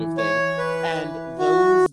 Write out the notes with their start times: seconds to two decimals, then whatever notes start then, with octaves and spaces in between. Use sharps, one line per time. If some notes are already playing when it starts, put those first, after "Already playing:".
Already playing: E3
0.17 C#5
0.58 B4
1.38 F#4